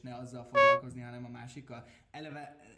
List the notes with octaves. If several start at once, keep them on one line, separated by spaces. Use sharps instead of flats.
C#5